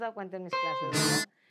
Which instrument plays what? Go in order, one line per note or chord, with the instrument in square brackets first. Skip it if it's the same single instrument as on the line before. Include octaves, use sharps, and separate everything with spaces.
[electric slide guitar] C5
[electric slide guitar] D3 D#3 A3 [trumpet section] D4